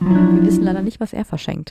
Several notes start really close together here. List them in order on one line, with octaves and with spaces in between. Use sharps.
F3 F#3 E4 D4